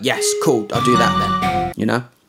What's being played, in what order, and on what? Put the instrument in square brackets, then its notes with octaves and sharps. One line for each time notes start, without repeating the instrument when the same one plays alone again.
[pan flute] G#4
[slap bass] C#3 B3 [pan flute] D6
[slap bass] G1 C#3 E3 [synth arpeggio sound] F#3 F#6 A#6
[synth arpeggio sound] G1 F3 [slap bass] F2 C3 [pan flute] F#5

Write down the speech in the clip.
Yes. Cool. I'll do that then. You know?